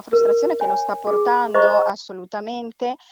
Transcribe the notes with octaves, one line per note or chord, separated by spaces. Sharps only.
A#4
C#5 G#5
G#4
C5 D#5 A#5 C#6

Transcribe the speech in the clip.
frustrazione che non sta portando assolutamente